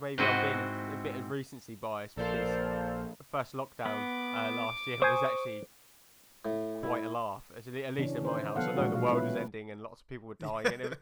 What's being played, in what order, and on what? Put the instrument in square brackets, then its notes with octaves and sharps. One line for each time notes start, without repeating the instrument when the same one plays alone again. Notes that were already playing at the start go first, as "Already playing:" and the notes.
[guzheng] G#2 C4 E4 F#4 D#5
[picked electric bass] A#1 [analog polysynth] A4 C5 F5 [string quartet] A#4 [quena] D5
[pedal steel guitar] B3 [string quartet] D6
[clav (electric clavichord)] C5 G#5 [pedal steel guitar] C#6 D#6
[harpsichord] A2
[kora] E4
[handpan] C#3 E3 C#4 D4
D#3 C5
E3 F#3 B3 A4 F5 F#5
A#2 F3 G#3 D4 F#4
B2 F5
B3 C#4 E4 B4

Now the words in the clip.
Maybe I'm being a bit of recency bias because first lockdown uh, last year was actually quite a laugh, at least in my house. I know the world was ending and lots of people were dying, and it was